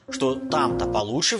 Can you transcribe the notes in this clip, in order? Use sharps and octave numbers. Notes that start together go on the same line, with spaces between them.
C4
C4
A#2
A#1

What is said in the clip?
что там-то получше